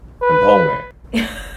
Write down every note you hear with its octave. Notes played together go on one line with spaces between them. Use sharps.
B4